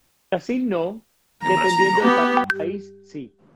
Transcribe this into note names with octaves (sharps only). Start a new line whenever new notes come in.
A#5
B3 G4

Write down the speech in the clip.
Brasil no, dependiendo del país, sí.